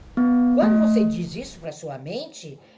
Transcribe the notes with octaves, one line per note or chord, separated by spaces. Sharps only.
B3
A3